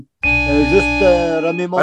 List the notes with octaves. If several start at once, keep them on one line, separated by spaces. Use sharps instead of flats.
B1 A#2 D4 G#5 D#7